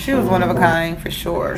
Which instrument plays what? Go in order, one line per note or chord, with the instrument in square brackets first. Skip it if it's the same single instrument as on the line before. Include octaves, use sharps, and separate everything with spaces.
[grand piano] A#2 G3 B3
B2 F#3 B3 E4